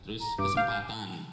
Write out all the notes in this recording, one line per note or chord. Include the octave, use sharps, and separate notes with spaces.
A#5
G2 D6
F5 G6